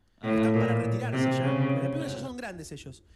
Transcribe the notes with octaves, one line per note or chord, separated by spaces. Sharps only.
A2
A#2
C3
C#3